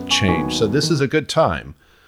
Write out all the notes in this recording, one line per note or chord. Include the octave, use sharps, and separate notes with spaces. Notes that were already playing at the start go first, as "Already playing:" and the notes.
Already playing: F#2 B3
G#5 C#6
D#2 D#3 F#3 B3 G#5 C#6
D#3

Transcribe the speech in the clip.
it change? So, this is a good time